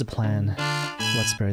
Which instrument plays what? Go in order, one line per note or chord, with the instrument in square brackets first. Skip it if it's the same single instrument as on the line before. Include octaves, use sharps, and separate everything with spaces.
[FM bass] C#3
[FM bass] D3 [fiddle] D4 [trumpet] F4
[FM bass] A2 [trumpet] G#5 [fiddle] B5 E6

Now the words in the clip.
a plan. Let's bury